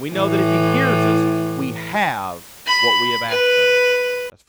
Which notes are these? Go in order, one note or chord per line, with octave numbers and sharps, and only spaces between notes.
A2 E3
B5
B4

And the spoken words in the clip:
we know that if He hears us, we have what we have asked of Him. That's